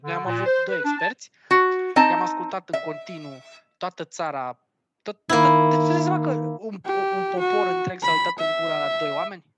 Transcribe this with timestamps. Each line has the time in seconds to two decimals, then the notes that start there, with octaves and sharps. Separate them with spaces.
0.04 D3
0.25 A#2
0.46 C5
0.69 B4
0.84 D4
0.98 A5
1.51 F#4
1.96 C4 D#4 A5
2.73 E5
5.29 D#3 A#3 E4
6.85 G4
7.39 F#4
8.03 B5
8.38 E5